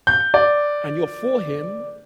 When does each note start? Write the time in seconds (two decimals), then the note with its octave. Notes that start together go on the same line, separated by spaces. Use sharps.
0.07 G6
0.34 D5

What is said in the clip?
and you're for Him